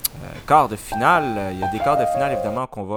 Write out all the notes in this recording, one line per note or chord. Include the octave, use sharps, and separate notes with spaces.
G5
G5
G5
F5
F5
D#5
C#5
C5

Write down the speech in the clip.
Euh, quart de finale, Euh, il y a des quarts de finale évidemment qu'on va